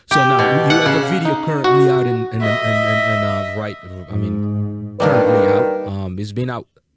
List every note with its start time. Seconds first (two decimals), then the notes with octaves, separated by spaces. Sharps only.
0.11 G4
0.39 B2
0.70 F#5
0.86 C#3
1.25 D#4
1.64 F#4
2.40 D#5 E5
4.10 G#2
5.00 D#3 G3 A#3 D4 B4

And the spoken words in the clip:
So now you have a video currently out in in in, in, in uh, right. I mean, currently out. Um, it's been out